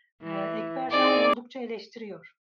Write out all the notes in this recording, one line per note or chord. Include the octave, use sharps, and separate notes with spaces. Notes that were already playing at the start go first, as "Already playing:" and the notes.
E3
C4 D#4 G#4 D5